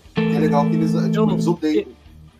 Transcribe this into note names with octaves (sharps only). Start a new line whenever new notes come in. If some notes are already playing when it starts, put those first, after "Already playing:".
E3 A3 A4 A#4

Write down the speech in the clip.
Que é legal que eles, tipo, Eu- eles odeiam.